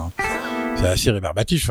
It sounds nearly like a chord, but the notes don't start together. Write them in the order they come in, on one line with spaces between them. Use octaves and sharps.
G4 A4 A#3 E4 B3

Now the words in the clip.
Hein c'est assez rébarbatif.